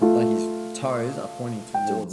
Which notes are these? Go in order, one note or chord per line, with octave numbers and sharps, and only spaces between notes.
A3 F4
G5